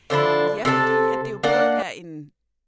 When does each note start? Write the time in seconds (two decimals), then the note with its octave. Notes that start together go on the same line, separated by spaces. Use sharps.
0.10 D3 F3 D4 E4
0.65 C3 A4 A#4 A5
1.43 A#3 D4 D5 F#5